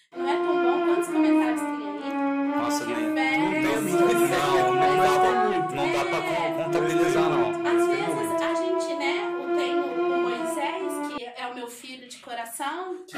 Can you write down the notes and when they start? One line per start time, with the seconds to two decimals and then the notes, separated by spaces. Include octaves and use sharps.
0.17 F4
1.10 D#4
1.56 D4
2.02 C#4
2.49 D4
2.96 D#4
3.89 F4
4.35 F#4
5.75 F4
6.22 E4
6.68 F4
7.61 F4
8.08 E4
9.01 F4
9.47 F4
9.95 F4
10.40 E4
10.87 D4